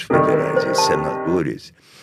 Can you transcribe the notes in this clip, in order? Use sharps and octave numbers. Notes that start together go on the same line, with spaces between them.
C3 D#3 G3 A4
A#4
C5
A5